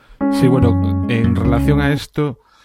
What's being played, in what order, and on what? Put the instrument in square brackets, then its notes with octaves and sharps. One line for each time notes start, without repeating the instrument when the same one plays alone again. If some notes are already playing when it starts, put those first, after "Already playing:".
[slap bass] G#3 [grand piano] C#4
[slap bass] E3
F#2
G#3
G#3
F#2
[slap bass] C#2 [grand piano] C#4
[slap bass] G#3